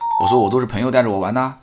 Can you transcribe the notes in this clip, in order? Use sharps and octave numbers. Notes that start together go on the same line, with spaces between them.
A#5
A5
G5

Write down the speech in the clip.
我说：“我都是朋友带着我玩的